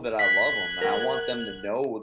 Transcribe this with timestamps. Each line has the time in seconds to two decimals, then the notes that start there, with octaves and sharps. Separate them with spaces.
0.19 F#6 G#6 B6
0.81 A#4 F#5